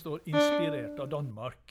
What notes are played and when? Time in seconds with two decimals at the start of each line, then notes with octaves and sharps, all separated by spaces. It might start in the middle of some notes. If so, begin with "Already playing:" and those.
0.33 D4